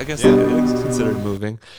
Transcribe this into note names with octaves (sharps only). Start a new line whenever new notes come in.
B2 G3 D4